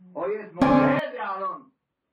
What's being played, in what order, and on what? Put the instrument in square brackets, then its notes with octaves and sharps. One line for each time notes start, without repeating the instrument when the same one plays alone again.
[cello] D3 [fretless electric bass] C4 [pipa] C#4 D5 G#5